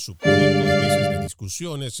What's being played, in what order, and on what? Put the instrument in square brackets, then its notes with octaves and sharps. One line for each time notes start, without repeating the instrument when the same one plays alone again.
[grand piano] G2 D3 G#3 D4 G4 [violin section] D5 F5
[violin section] D5 F5